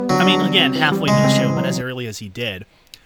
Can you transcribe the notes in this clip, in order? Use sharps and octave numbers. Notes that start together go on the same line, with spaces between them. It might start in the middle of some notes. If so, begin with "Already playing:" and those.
Already playing: G3 B3
D3 F#3
D4
G3
C4
E3
G3
C#3 G#3
C4
E3
F#3